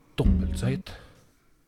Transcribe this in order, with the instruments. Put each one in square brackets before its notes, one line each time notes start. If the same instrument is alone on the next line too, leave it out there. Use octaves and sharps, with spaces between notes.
[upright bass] D#2 F#3